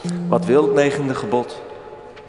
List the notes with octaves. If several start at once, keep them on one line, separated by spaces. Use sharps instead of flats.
F3
G#4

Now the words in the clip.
Wat wil het negende gebod?